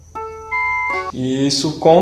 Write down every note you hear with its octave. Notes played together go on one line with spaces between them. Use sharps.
A4
B5 C7
F#4 C#5